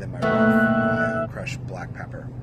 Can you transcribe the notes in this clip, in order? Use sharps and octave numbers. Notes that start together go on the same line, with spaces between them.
A#2 D#3 A3 B3 E5 F#6